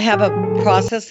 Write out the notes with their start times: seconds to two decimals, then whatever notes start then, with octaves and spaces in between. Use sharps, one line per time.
0.12 A2 G4
0.28 G#4
0.36 F#3
0.43 A4
0.59 A2 A#4